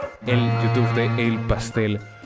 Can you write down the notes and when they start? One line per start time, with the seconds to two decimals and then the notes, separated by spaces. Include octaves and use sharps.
0.24 A#2 A#3